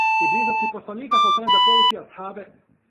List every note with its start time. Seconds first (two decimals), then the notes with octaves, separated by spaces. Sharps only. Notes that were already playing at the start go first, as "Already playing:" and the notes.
Already playing: A5
1.11 D6
1.47 B5